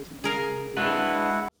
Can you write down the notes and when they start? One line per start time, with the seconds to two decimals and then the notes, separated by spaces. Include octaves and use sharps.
0.24 G#4 A#4 F5
0.77 G#3 D4 E4 F#4 B4 F#5